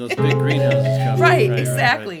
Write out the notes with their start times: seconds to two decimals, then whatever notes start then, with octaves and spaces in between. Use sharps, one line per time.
0.17 C3 G#3 C4 A4
0.57 C#5
0.83 E5
0.98 G5
1.16 F#4
1.64 D#5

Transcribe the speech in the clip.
those big greenhouses come. in. Right, right, exactly,